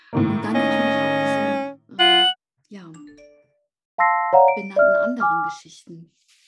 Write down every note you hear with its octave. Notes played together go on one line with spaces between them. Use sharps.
A2 D#3 A#3
C#4 D#5
F4 F#5 F#7
F5 A5 C6 E6 A#6 C7
C#5 D5 F5 F#5 A#5
D7
D5 E5 F6
G#5 D6 F6